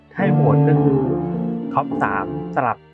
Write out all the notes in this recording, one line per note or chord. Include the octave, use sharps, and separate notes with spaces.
D3 A#3
C#3
D2
F3
A#3
C#3
D2
F3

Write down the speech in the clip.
ให้โหวตก็คือท็อปสามสลับ